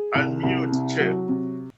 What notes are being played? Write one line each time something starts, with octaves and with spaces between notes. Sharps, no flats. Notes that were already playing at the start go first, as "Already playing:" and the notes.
Already playing: G#4
C2
C2
C3
F#3
C3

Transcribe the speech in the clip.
Unmute, Chair.